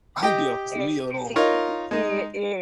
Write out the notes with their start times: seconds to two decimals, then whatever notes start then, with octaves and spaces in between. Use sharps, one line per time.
0.23 G4 D#5 G5
1.36 D#4 F4 A#4 C#5
1.91 G#3 D#4